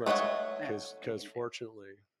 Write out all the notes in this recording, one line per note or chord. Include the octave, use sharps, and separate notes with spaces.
A3 B3 C#5 D#5 F#5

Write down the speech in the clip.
Well, that's okay. Because because fortunately